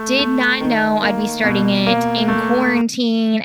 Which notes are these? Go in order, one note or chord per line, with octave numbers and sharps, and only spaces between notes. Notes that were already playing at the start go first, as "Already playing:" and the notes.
Already playing: A3
A3
D#3
A#3
B2
A#3
A3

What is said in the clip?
did not know I'd be starting it in quarantine.